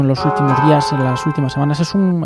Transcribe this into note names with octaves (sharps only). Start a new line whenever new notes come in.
F#3 G#3
A4 C5 G5 B5
C5